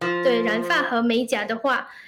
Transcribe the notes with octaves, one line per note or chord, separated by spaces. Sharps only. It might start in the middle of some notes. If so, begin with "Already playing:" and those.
F3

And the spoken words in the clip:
对染发和美甲的话。